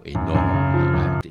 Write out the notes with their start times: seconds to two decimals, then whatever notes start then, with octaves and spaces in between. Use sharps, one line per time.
0.15 F#2
0.34 F#2
0.54 C#3
0.74 F3
0.94 F#2